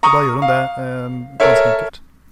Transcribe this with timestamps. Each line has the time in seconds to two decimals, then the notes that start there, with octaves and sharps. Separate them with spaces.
0.03 A#5 C#6 D#6
0.42 F5
1.40 A4 A#4 C#5 E5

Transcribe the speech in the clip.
Og da gjorde hun det eh, ganske enkelt.